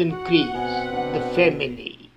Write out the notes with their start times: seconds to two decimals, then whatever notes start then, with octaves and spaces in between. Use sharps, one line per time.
0.11 F#4 F#5
0.55 B2 C4 B4 G#5
0.92 B2 D4